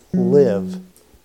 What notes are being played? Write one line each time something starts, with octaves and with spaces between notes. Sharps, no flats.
F#3